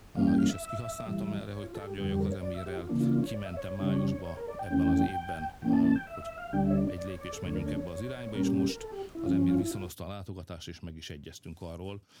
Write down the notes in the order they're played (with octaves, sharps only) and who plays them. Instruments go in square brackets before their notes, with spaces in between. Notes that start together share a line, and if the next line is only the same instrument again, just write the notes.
[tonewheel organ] G2 E3 G3 A#3 C#4 F5
G5
F5
E5
A2 E3 G3
C#5
F4
A4
G4
F2 D3 G3 G4
G4
A#4
C#5
D5
E5
G4
F4
C#3 E3 A#3 D4
F4
F4
C#5
D5
E5
C#5
C#5
C#3 G3 D4
C#5
A#4
D5
G5
F2 E3 A3 C#4
A2 E3 A#3 C#4 G5
A5
A5
G5
E5
E5
F5
D2 D3 G3 D4 G5
E5
C#5
D5
D5
D5
C#5
D5
A4
D2 D3 A3 D4 C#5
A#4
C#5
C#5
A#2 G3 C#4 A#4
G4
G4
A#4
A4
G4
E4
G2 F3 C#4 F4
F4
E4
F4